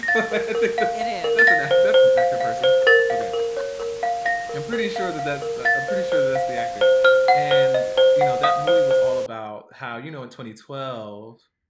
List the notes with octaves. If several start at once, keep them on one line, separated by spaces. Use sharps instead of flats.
A#6
F5 A6
A#4
A#4
F5
F5
A#4
A6
F5 A#6
C5
C5
F5
F5
C5
A#4 A6
F5
A#4
C#5
A#4
F5
F5 A#6
A#4
A#4
F5
F5
A#4
F5 A6
C5
C5
F5
F5
C5
C5 F6
F#5
C5
D#5
C5
F#5
F5 D#6
C5
C5